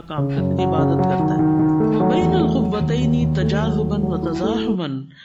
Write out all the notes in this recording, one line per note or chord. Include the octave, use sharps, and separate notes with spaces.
C#3
F#2
F#3
C#3
F#3
D#3
D#3
D#3
A3
F#3
E2
A3
F#3
D#2
D#2
D#2
A3
F#3
F#3
F#3
E4
A3